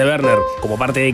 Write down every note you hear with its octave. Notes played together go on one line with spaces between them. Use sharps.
C5